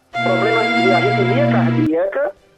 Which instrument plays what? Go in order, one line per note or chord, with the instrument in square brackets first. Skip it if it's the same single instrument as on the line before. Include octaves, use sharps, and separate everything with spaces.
[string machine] B2 A#3 E4 [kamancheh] F5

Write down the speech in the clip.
problemas de arritmia cardíaca